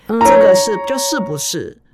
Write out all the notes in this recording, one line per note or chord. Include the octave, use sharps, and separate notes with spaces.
C#5 A#5